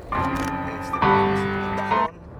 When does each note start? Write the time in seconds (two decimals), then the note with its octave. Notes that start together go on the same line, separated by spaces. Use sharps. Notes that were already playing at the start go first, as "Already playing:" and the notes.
0.12 F#1 F2 C#3 C6 D6
0.93 D6
1.02 G#1 G2 D3 G3 B5 C#6
1.91 A3 A#5 C6